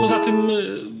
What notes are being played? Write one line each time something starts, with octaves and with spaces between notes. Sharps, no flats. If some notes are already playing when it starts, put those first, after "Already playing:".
Already playing: A5
E4 G#4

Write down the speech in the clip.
Poza tym y,